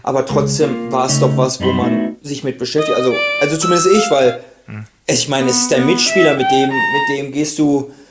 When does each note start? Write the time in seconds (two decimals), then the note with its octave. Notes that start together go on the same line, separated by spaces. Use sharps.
0.30 C#2 G#3
0.61 A#3 F4
1.09 C#3 A3 C#4 D#4
1.60 F#2 G3 D#4 B4 B5 C6
1.81 A3 B3 D#4 E4 F#4
2.78 D#5 D#6
3.09 D5 D7
3.61 E6
3.95 F5
5.37 B3
5.75 B3
6.09 E5
6.40 G5
6.72 A#5